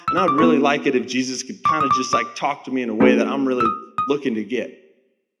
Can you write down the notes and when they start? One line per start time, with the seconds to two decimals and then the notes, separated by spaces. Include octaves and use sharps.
0.08 E6
0.17 D#6
0.28 D6
0.38 B3 E4 A4 C#6
1.65 D6
1.69 C#6
1.81 D#6
1.91 D6
2.13 D6
3.00 A3 C#4 F#4 A4
3.60 E6
3.65 D#6
3.98 D#6